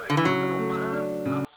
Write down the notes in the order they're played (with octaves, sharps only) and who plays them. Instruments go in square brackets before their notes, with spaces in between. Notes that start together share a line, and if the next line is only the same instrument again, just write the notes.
[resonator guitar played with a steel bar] D3
E3
[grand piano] C#3 [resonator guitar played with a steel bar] F#3
[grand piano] A3
D4
C#3